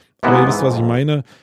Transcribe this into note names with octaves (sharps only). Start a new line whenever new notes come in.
C3 G#3 A#3 B3 E4
G#2 E3
F2